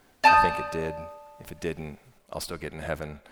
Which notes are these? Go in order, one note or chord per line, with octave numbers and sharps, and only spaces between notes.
D5 A5 D#6 G6